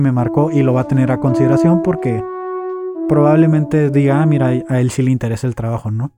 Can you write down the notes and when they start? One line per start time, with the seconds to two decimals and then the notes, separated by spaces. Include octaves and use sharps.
0.17 E4
0.72 D4
1.27 E4
1.84 F#4
2.96 E4
3.51 D4
4.07 E4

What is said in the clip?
me marcó y lo va a tener a consideración porque probablemente diga, ah, mira, a él sí le interesa el trabajo, ¿no?